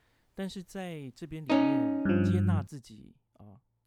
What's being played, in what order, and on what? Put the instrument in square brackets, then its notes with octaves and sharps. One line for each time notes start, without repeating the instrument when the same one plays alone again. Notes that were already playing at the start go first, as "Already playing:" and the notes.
[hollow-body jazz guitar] C#4 D#4
[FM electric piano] G2 F3